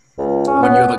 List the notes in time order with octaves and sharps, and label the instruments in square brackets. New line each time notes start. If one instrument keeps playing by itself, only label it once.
[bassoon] C#2
C#4
B3